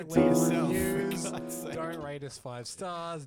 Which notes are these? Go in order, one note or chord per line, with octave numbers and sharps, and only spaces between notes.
E3 B3 D#4 F4 G#4 C#5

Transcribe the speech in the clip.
it to leave yourself. reviews. Don't rate us five stars.